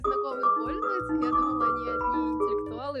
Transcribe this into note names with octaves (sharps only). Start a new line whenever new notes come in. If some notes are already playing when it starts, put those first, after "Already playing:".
G#4 D#6
B4
D6
D#4
B4 D#6
D#4
D#6
D#4 D6
D#6
B4 D6
B4
B5
D#4
G#4